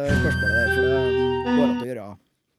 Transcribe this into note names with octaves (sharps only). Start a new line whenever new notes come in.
E2 B2 F#3 G6
G4
A#5
B3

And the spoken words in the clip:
spørsmålet der, for det, det går an til å gjøre